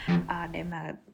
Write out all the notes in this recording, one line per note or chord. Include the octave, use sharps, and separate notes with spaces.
F2